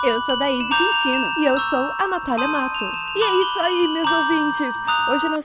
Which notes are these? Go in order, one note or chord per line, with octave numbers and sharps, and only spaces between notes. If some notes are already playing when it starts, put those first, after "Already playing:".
Already playing: B5 D6 F#6
F#7
F#7
E7
A#5 D6 G6 F7
F7
E7
C#6 E6 G6
A5 C6 D#6 G6 D#7
F7
E7
E7
F7
B5 D6 F#6 F#7
G7
F#7
F#7
A#5 D6 G6 F#7
A#5 D#6 F#6 F7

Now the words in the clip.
Eu sou a Daíse Quintino. E eu sou a Natália Matos. E é isso aí, meus ouvintes! Hoje nós